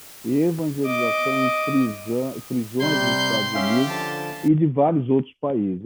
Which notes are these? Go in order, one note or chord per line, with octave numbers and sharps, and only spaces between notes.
D#5 D6
C3 G3 C6 G6
C#4 G4 E5 F5
D3 F3 A5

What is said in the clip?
evangelização em prisão, prisões dos Estados Unidos e de vários outros países.